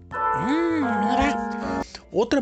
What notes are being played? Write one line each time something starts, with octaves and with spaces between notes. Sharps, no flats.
A4 B4 D5
G#3 A#3
F#2